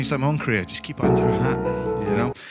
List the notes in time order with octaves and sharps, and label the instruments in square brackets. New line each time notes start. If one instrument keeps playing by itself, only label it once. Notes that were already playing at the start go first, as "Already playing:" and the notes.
Already playing: [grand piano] D2 C#3
C2 B2 F#3 A3 G#4
A4
A#4
B4
A4
G#4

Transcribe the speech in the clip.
It's like my own career. Just keep it under a hat. You know.